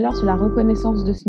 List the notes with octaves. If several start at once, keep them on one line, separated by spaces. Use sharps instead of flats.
F#1 E4 G4 D6